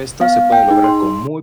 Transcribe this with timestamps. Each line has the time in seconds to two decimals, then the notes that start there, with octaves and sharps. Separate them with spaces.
0.21 B3 F5
0.52 G5
0.68 D#4 G#4
0.84 C6